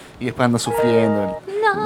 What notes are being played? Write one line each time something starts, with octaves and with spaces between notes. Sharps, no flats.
A#4 D#5 G#5 A#5